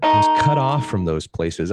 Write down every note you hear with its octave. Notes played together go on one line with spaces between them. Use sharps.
A3 D#4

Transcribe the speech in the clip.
I was cut off from those places.